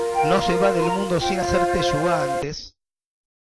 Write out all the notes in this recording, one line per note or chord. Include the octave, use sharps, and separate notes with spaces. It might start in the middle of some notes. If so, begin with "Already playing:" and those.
Already playing: F4 A#4
G5
C6
A#5
F4 C5 G5
F5
D5
F5